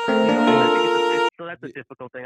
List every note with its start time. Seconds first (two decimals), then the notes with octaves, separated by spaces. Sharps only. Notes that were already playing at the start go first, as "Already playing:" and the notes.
Already playing: A#4
0.08 A3 C4
0.29 A#3 D4
0.47 F4 A4